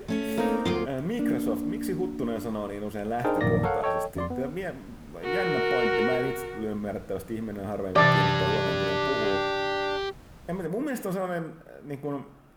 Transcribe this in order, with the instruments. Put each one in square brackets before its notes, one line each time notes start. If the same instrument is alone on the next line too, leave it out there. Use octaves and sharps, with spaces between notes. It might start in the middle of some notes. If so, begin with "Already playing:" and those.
[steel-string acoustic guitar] A3 C#4 C#5
[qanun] A#3 C4 D#4
[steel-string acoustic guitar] D2 F#3 F4 [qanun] C6 D6
[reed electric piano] A#3 D4
[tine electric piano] D4 D#4 G#4 A#4 C5 G5
A#1 F#2 D#3 A#3 D5 A#6
A4 A#4 C#5 F5 F#5
A4 C#5 D#5 G5
F2 D5 C6
B3
[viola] F#4 A#4
[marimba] C3 E3 [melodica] D4 [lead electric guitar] G4 A5 [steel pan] D5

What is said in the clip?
Microsoft, miksi Huttunen sanoo niin usein lähtökohtaisesti? Tämä jännä pointti. Mä en itse ymmärrettävästi ihminen harvemmin kiinnittää huomioon, miten puhuu. En mä tiedä, mun mielestä on sellainen, niin kuin,